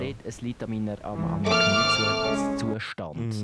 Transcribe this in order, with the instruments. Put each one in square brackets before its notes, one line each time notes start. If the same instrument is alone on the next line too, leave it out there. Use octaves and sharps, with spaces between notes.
[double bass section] C#2 C3 E3
[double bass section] G#2 F3 A#3 [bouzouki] A3 [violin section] D6 F6
[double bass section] G#2 D#3 C4
C2 G#3 C#4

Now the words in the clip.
es, liegt, es liegt an, meiner, an, an meinem Gemütszustand.